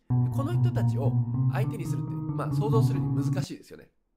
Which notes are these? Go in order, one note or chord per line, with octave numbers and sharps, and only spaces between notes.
B2
A#2
B2
A#2
B2
C3
D3
D#3
D#3
D3
C#3
B2
C#3
D3